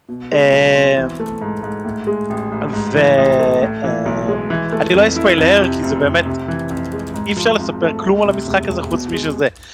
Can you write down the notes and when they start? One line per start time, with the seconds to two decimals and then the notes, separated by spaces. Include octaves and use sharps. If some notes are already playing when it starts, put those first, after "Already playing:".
0.09 B2
0.31 G#3
0.52 B1
0.74 C4
0.97 E3
1.19 A3
1.41 G#2
1.63 G#2
1.85 A2
2.07 G#3
2.30 A1
2.52 A1
2.73 G#2
2.95 E3
3.18 A1
3.39 A3
3.62 A2
3.84 E3
4.06 B1
4.28 G#3
4.50 E3
4.72 A3
4.94 F2
5.16 E4
5.38 F2
5.60 C3
5.83 F1
6.04 F1
6.26 C3
6.48 E3
6.70 F2
6.93 G#3
7.14 G#2
7.37 F3
7.58 G#1
7.81 A3
8.03 D2
8.25 C3
8.47 E1
8.69 E1
8.91 B2
9.13 G#3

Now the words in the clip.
אה, ואני לא אספיילר כי זה באמת, אי אפשר לספר כלום על המשחק הזה חוץ משזה